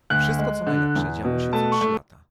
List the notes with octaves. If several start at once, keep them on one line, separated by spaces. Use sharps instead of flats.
D2 F#6
G#3
D3
E2
B2
A3 A5
C#6
A3